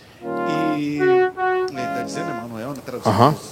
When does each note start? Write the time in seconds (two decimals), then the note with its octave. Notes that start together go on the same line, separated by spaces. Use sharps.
0.21 D#3 G3 A#3 C#4 F4
0.98 F#4
1.36 F#4
1.75 E3 G#3 C#4 F4
2.13 F4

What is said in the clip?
E ele está dizendo, Emanuel, na tradução, Aham.